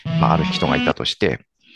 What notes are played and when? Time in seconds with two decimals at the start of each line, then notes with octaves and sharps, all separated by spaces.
0.06 E3
0.36 F#3
0.51 C#5
0.65 B3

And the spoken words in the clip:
まあ、ある人がいたとして、